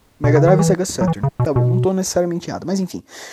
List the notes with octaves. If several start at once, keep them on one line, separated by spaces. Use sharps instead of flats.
B2
C#3
D#3
E3
F#3
E3
C#3
B2
B2